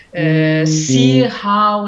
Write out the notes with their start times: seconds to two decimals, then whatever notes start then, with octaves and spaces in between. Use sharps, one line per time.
0.18 D#3
0.89 C3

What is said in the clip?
uh, see how